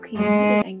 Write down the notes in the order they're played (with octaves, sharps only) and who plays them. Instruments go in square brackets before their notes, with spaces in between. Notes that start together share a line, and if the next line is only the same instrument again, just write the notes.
[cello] G#3